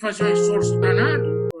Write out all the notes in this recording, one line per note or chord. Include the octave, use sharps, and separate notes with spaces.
F3 G#4 C5
F3
A#2
A#2 G4 A#4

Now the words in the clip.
fazer um esforço danado